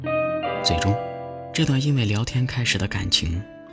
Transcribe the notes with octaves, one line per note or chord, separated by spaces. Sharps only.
D#4 D#5
G4 B4 D5 F5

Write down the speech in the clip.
最终，这段因为聊天开始的感情，